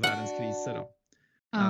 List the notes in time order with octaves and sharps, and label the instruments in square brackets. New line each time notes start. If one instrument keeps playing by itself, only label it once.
[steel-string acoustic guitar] D4 F#4 [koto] F#5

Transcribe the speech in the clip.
världens kriser. Då. Ja.